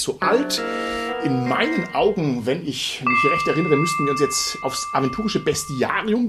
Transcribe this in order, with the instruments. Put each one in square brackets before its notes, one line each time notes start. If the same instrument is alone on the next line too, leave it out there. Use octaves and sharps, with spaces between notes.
[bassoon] C3 [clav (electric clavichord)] F#3 [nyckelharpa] D4
[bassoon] G#2 [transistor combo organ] A#3 E4 F5 [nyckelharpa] A#4
[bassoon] B3
[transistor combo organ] A#3 C5
[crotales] D6 C7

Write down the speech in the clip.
so alt. In meinen Augen, wenn ich mich recht erinnere, müssten wir uns jetzt aufs aventurische Bestiarium